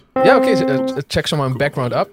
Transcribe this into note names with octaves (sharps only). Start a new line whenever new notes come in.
C4